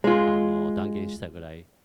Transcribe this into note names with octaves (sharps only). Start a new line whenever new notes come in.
G#3 F4